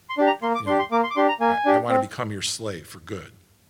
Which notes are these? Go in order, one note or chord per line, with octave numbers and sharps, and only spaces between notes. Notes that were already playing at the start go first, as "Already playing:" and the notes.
C6
D4 G4
A#5
A#3 C6
D6
D4 G4 C6
C6
A#3 D6
C6
D6
D4 G4 C6
A#5
A#3 G#5
D4 G4
C4